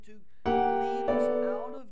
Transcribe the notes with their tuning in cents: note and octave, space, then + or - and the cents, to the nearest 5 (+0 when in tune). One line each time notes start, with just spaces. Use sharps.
A#3 +0 G4 +5 F#5 +0
B3 +0 A4 +0 D5 -10